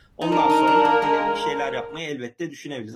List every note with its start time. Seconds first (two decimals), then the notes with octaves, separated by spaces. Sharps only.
0.21 D#4
0.32 D4 A#4
0.50 D#4
0.67 D4
0.85 A#3
1.02 G#3